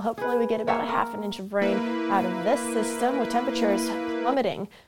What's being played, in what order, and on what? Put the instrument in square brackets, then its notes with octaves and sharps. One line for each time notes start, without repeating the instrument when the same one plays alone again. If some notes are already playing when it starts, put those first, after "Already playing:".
[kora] G#4 B4
A#3 C#5 E5
A#4
[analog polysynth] A#3 E4 B4